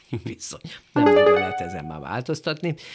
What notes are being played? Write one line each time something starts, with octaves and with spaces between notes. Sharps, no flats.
D4
G#4
D5
G#4
F#5